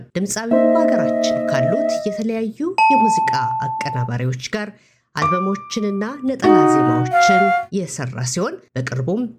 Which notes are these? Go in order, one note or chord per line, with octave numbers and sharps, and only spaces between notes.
A#3 D#4 C5 D#5 E5
A5
D6
D#4 F#4
F5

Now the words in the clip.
ድምፃዊው በሀገራችን ካሉት የተለያዩ የሙዚቃ አቀናባሪዎች ጋር አልበሞችንና ነጠላ ዜማዎችን የሰራ ሲሆን በቅርቡም